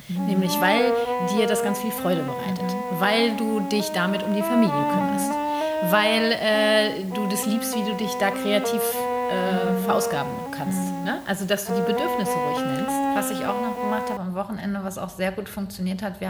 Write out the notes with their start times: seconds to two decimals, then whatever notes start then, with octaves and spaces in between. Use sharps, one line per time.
0.16 C#4
0.46 D4
0.77 A#3
1.07 B3
1.37 A#3
1.68 B3
1.98 C4
2.28 B3
2.59 B3
3.19 C#4
3.80 D#4
4.40 E4
4.70 D4
5.01 C#4
5.30 D4
5.60 D#4
6.52 C#4
7.12 B3
7.43 C4
7.72 B3
8.03 B3
8.33 C4
8.64 A#3
8.94 B3
9.54 A#3
9.85 A#3
10.15 B3
10.46 C#4
10.76 C#4
11.67 A#3
11.97 B3
12.26 B3
12.57 C4
12.88 C#4
13.17 C4
13.48 B3
13.78 B3